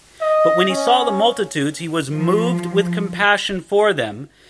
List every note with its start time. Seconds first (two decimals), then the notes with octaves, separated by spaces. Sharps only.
0.21 D#5
0.70 C#4
2.12 F3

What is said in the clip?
But when he saw the multitudes, he was moved with compassion for them,